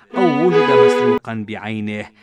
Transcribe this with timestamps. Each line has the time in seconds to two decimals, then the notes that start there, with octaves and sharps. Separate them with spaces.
0.14 B3
0.50 B3 G#4 B4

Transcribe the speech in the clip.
أو وجد مسروقا بعينه